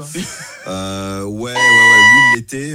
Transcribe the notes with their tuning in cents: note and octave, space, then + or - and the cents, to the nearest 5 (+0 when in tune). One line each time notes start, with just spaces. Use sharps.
B5 -15